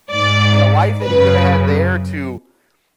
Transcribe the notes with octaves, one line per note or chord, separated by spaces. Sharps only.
G#2 D5
F#2 C#3 B4